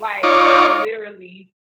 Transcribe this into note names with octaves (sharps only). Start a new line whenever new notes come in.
D#4 F4 C#5 D5